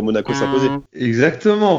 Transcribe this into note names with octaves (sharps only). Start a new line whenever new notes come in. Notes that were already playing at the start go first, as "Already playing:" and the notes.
C#3